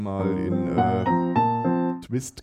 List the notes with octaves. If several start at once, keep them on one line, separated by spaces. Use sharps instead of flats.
F#2
F3 C4
A#2 F#5
F3 C4 A#5
A#2 A5
F3 C4